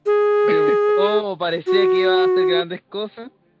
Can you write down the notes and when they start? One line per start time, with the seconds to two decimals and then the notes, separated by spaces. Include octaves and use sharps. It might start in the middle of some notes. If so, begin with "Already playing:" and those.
0.06 G#4
1.67 F#4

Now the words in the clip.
debutó o parecía que iba a hacer grandes cosas